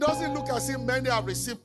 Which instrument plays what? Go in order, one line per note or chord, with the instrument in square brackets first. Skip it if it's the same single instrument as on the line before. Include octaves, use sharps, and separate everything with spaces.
[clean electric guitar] B1 C#4 C5 G#5